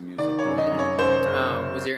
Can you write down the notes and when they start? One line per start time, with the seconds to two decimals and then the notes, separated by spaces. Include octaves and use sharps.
0.18 D#3 D5
0.39 C#5
0.45 F#2
0.58 D#5
0.71 F#2
0.79 C#5
0.98 F#2 C5
1.25 F#1
1.51 F#1